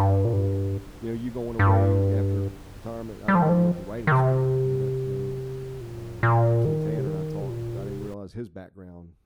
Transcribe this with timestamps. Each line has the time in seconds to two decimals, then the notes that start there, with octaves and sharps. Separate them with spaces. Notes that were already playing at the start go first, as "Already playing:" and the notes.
Already playing: G2
0.25 A#2
0.33 G2
1.59 G2
3.28 G3
3.35 F3
3.42 D#3
3.49 F3
4.07 D#3
4.12 C3
5.81 A#2
6.19 G2
6.23 A#2
6.65 D#3
6.98 C3
7.07 D#3
7.42 C3
7.49 A#2
7.77 C3